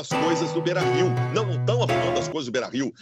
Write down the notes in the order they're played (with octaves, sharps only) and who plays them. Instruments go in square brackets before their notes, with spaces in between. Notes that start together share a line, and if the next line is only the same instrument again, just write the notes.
[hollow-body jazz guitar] D#3 B4 D5 A5
B2 F#4
B2
D#2 F4 C#5 E5 F5